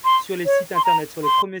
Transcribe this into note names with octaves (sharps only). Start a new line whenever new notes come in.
C6
C#5
C6
A#5
C6